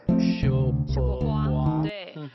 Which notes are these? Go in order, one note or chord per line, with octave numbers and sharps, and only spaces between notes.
F3 A3 C4
D2 C3
C2
D2
D#3